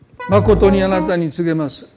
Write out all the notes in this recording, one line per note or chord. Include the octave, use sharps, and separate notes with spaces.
B4
G#2
A#1
C#4
D#4